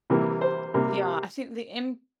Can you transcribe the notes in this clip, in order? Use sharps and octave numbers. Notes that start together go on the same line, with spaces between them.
C3 E3 G3 A#3
C5
C3 G3 A#3